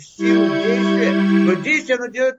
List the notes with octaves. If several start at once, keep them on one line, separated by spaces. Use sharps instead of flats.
G3 E4 C#6 G6 G#6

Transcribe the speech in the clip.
силу, действие, но действие она делает